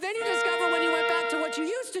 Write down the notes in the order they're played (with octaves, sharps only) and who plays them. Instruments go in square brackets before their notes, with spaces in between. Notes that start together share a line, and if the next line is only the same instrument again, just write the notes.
[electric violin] A#4 F5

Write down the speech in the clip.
then you discover when you went back to what you used to